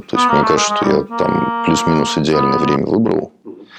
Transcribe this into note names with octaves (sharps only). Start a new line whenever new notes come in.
B3
A#3
A3
G#3
G#3
G3
A#3
B3
B3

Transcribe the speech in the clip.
То есть, мне кажется, что я там плюс-минус идеальное время выбрал.